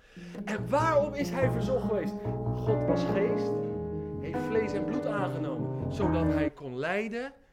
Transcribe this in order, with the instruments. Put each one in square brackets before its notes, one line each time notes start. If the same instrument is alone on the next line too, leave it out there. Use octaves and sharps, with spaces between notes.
[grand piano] F3
G#3
B1
B1
G#3
F3
B1
G#3
G#3
G#3
B1
B1
[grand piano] B1 [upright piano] D4
[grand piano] F3 [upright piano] C#4
[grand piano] A#2 [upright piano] G#3
[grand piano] A#2 [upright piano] G#3
[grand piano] D#3
E2
D#3
F#1
[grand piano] D#3 [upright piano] B3
[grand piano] F#1
[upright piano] D4
[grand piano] D#3
[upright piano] D4
[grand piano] D#3
C3
D#3
C3
F#1
[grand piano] E2 [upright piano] D#4
[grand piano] D#3 [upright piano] D4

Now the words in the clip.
En waarom is hij verzocht geweest? God was geest, heeft vlees en bloed aangenomen, zodat hij kon lijden,